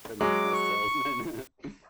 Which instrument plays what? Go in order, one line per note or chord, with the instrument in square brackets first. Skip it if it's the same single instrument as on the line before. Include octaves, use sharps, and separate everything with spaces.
[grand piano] F#3 G#3 [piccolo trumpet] D6
[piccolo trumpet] C#6